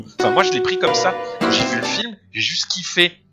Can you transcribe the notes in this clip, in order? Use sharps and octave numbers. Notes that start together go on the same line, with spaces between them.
F#4
A#4 B4 D5 F5
G3 A#3 E4 F#4 C5
C4
D5 A5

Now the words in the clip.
Mm. Enfin, moi, je l'ai pris comme ça. Quand j'ai vu le film, j'ai juste kiffé